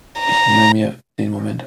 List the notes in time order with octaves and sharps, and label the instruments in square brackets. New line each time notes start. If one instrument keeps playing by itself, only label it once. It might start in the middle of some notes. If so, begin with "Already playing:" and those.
[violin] A#5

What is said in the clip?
Ich nehme mir den Moment.